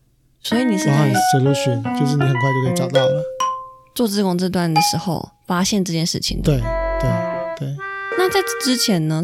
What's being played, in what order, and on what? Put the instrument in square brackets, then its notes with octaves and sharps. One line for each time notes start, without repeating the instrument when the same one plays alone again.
[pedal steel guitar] D#4
F#5
C#4
B3
F4
B5
F3
[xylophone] C5
C6
G#5
[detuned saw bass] F#1
[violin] E4
[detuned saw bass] F3
[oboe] G4
[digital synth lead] A#4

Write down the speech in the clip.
所以你是 solution，就是你很快就可以找到了。做自工这段的时候发现这件事情的。对对对，那在这之前呢？